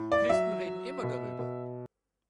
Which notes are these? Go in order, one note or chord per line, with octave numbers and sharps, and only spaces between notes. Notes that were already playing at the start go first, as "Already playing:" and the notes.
Already playing: A2
D5
F#3 E5
F#3
B2
B2